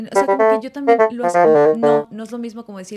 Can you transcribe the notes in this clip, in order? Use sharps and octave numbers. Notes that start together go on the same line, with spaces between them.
G3
G3
A3
A#3
A3
F3
F3
D#3
D3
D#3
D3